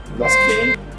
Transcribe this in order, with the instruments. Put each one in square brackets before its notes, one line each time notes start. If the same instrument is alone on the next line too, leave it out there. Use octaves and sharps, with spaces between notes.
[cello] C5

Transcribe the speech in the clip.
lasquei.